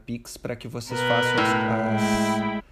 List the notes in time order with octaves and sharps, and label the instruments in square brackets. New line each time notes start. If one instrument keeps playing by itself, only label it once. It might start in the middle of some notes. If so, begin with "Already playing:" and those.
[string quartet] B2 A#4 B4
[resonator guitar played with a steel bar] A2
[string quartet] G#3 E4 G5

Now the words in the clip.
Pix para que vocês façam as, as,